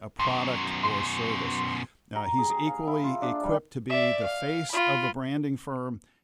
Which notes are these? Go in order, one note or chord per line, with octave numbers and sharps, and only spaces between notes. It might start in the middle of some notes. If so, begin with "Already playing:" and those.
F#2 B2 C6
C6
A#5
G#4
G#4
F5
E4
F4
D4
G3
D5 E5
F5
F4 B5